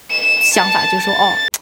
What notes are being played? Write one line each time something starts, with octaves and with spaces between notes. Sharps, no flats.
E7
A5
A6